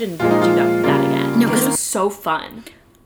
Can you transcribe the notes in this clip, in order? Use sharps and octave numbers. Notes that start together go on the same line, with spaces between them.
A#2 F3 G#3 F4
D#4
F4
C#3 G3 A#3 F4
D#3 A#3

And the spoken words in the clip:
and do that that again. No, because 'cause- it was so fun.